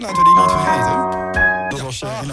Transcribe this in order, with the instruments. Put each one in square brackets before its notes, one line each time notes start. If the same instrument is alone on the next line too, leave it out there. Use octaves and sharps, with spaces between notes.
[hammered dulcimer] C6
F#2
D#4
G#5